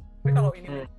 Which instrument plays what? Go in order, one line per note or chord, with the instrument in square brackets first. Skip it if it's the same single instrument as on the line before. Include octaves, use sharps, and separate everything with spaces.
[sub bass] C#3